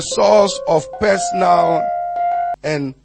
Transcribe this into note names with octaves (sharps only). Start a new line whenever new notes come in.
C5
C#5
C5
F#5
F5
F5
D#5
F5
F5
F#5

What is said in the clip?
source of personal and